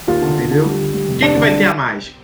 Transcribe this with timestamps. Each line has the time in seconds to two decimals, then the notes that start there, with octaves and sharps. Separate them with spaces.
0.08 D#2 F4
0.22 D3
0.37 D#2
0.51 D3
0.65 G3
0.80 D3
0.94 G3
1.08 F1
1.22 F1 D4
1.37 D3
1.52 G3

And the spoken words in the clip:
entendeu? O que, que vai ter a mais?